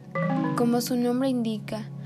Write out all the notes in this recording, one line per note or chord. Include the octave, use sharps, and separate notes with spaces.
E3
G3
C4
D#4
D3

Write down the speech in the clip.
Como su nombre indica,